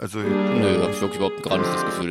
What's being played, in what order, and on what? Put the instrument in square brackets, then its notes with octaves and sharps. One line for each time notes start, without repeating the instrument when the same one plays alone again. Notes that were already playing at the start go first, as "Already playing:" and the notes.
[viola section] G3 A#3 D4 G#4
D3 F3 G#3 C4 G4